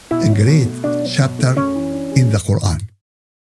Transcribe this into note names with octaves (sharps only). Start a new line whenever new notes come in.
B2 E4
F#3
B2
A3
B2 D4
F#3
B2
A3
F#2 C#4
E3
D4
G#3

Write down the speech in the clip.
a great chapter in the Quran.